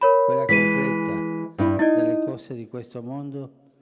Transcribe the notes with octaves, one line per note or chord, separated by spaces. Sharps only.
A#4 C#5 B5
E3 G#3 B4 B6 D#7
G2 D4 E4
D#4 E4 D#5